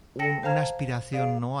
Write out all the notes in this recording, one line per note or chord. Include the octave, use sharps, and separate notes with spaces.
A4 G5 A5 A#6 C#7
C5 F5 A5 A#5 F6 G#6
G#4 D5 F5 D7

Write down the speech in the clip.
un- una aspiración ¿no?